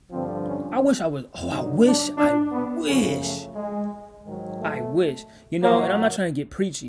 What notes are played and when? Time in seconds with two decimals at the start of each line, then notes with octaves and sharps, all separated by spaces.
0.11 G2 D3 F3 C4
0.45 C#4
1.48 G2 D3 F#3 D#4
1.84 D4
2.18 D4
2.52 B3
2.87 F#2 C#3 F3 C#4
3.21 A3
3.56 G#3
4.25 G#2 D#3 F#3
4.59 A3
5.62 A#2 F#3 A#3